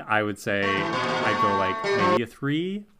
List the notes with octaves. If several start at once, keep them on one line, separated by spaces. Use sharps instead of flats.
A3
E3
A#2
A#2
A3
G3
F3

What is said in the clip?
I would say I'd go like maybe a three.